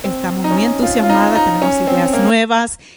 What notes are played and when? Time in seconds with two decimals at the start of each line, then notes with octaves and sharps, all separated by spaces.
0.04 C4
0.44 D#4
0.51 C#4
0.57 D#4
0.83 F4
1.03 F4
1.09 D#4
1.35 D#4
1.62 C#4
1.87 C4
2.13 A#3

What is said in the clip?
Estamos muy entusiasmadas, tenemos ideas nuevas